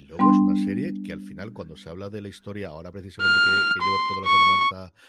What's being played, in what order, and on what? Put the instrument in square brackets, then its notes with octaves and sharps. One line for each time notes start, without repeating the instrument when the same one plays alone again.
[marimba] G3 B3 D4 C6
[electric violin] F6
C6
C#6